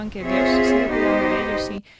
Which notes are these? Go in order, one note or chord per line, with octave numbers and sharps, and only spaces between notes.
C4 F4 G#4 C#5 E5
B3 D#4 G4 C5 D#5